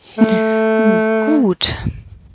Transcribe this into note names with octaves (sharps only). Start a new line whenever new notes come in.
A3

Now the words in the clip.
Gut.